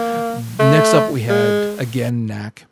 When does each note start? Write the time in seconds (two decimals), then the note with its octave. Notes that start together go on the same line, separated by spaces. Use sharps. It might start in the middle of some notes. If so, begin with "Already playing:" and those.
Already playing: A#3
0.59 A3
1.30 G#3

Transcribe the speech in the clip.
Next up, we had again Knack.